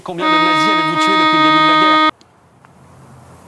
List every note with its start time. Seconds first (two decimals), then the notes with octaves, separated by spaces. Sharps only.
0.21 D#4
0.97 D#4